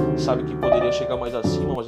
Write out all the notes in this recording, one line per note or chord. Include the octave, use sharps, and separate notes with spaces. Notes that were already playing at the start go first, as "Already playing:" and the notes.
Already playing: D2 C3 D#3 F#3 C5
D5
D#5
D5
F2 D3 F#3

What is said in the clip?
sabe que poderia chegar mais acima, mas